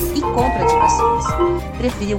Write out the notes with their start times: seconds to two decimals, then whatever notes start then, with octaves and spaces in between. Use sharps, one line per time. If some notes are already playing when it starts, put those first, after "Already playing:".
Already playing: F4
0.23 A#4 A5 C6
0.42 F5 A5
0.61 A#4 G5 A#5
0.76 A#5
0.80 A5 C6
0.99 A#4 A#5 D6
1.25 C6 E6
1.38 F4 C6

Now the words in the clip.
e compra de vacinas. Preferiu